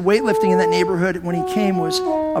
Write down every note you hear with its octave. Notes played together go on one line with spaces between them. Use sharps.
A4
F#4
F#4
D#4